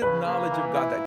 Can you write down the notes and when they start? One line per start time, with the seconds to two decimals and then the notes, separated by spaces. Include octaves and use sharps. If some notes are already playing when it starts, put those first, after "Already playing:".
0.02 C#3 B4
0.27 A#3
0.50 E3
0.74 E4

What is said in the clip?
of knowledge of God that